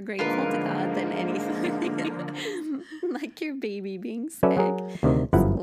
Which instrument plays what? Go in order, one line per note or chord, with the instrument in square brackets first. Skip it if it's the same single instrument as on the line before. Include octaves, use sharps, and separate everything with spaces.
[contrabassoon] G#2 [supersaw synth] D3 F3 A#3 [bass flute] D4 [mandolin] F4 A#4 B4
[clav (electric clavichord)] F#3 C#4 A4 B4 D5 E5
F#3 G#4 A#4
D2 C3 D#3
G1 F#2 F3 E4 F#5